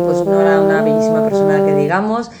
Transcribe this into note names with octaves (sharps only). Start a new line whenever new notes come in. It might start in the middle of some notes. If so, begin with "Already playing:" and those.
Already playing: F3
G3
A3
G3